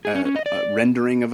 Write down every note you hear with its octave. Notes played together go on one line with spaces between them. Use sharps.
G#4
C#4
C#4
D#5
D5